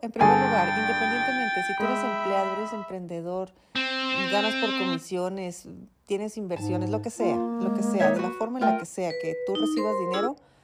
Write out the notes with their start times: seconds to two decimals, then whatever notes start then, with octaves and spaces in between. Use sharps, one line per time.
0.21 G2 D3 G#4 A4 G5 G#5 A6
1.80 G#3 E5 B5
3.76 C4
6.56 G#2 A5
7.19 A#3 F4
7.59 G#3
8.00 D#4 C#5 E5
8.16 F#4 B4
8.61 A3 F4 A#4 G5
9.10 B4
9.55 D#4
9.77 A#4 C5 C6
10.13 D4 F4 G#4 E6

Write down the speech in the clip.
En primer lugar, independientemente si tú eres empleado, eres emprendedor, ganas por comisiones, tienes inversiones, lo que sea, lo que sea, de la forma en la que sea que tú recibas dinero,